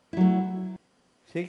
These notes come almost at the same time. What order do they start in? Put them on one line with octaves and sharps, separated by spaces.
E4 F#3 A3